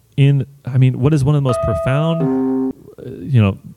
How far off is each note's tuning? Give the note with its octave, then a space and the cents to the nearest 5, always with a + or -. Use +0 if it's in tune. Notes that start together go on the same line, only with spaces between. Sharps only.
E5 +0 D#6 -5
C4 +0 G4 +20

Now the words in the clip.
in i mean what is one of the most profound uh, you know